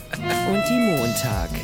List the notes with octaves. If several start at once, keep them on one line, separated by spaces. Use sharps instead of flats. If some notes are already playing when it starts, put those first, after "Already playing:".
F4
E5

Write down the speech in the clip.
Und die Montag.